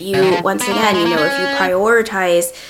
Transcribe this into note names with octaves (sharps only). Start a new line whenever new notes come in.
C#3
D#3
F3
B3
A#3
G#3
G#3
A#3
C#4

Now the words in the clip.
you, once again, you know, if you prioritize